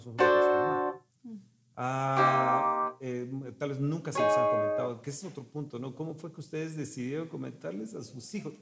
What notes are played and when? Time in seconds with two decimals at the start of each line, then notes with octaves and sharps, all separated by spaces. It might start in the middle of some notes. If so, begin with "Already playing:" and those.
0.19 D4 F#4 A4 C5
2.17 A#3 D#4 G4 C5
4.15 D#4 G#4 C#5